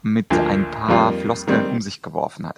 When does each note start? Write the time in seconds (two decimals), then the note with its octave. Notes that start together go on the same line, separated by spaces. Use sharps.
0.30 D2 D3 F3 A#3
0.88 F2 D#3 G3 A#3 F4
1.47 D#3 G3 C4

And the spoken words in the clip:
mit ein paar Floskeln um sich geworfen hat.